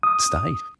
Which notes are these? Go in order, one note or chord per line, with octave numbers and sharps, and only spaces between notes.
D#6